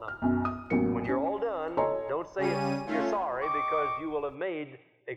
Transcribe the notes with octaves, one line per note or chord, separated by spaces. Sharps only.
F6
B1 F#2
D#6
A1 E2 F#3 A#3 C#7
C#4
A4 C#5 D#5 G#5 A#5 C6
C#3 G3 C#4 D#7
A3 C#4 F4
D#5 G5 C#6 D6